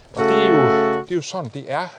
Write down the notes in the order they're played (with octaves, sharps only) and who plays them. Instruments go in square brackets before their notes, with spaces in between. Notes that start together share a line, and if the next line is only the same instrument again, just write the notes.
[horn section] C#3 A3 F#4 A4